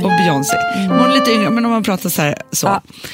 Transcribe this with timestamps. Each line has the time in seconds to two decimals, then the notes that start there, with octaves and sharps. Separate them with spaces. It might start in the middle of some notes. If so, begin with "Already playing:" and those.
Already playing: A3
0.09 G#5
0.49 F5
0.90 C4 D5